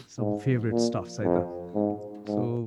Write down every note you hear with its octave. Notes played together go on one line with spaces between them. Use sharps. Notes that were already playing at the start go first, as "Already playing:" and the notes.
G#2
A#2
F2
G#2
G#2